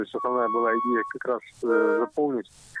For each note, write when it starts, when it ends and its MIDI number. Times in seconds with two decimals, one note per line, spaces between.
0.18 1.11 85
1.67 2.05 63
1.67 1.97 70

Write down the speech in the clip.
есть основная была идея как раз э, заполнить